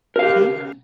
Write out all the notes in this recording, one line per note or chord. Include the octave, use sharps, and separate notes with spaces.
G4 A#4 F5